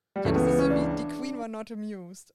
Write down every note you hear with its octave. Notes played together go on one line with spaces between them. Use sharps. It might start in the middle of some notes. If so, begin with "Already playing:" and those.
G3
C#2 C#3 E3 A3
B3
B3
C#4
D4